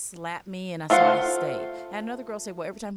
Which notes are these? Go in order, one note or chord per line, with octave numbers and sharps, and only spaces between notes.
A3 F4 C5 F5 F#5